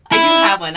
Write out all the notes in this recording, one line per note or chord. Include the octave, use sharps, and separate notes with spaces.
E4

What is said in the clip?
I do have one.